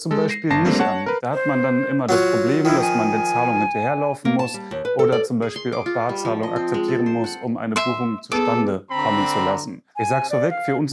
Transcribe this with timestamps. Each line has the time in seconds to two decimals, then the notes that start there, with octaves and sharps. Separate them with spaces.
0.11 G#3 A4
0.29 A#6 C7
0.50 G1 A5 A#6 C7
0.65 G3 A3 A#3 C4 D4
0.79 C#5 F#5 A5
1.06 A#4 B4
1.33 C5
2.09 F#3 F4 F#4 C#5
2.65 D#3 F3 E4
2.81 G#5
4.25 A#3
4.39 A5
4.54 G3
4.71 D#2
4.85 B4
4.99 A4
5.12 D5
5.42 G#4
5.56 C6
5.72 D6
5.86 F4
6.09 G3
6.25 F3
6.43 D#5
6.56 C4
6.74 G#3
6.88 A4
7.06 C5
7.24 F#5
7.76 E5 C6
8.32 B3 G#4 A4 D6
8.91 D3 C4 A#5 B5
9.96 G#5
10.30 D5
10.49 F5